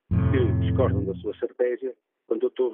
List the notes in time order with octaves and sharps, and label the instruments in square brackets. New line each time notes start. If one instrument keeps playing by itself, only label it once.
[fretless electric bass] F2 A2 C3